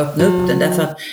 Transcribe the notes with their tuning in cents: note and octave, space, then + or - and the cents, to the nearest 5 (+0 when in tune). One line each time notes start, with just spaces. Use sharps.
F#3 -45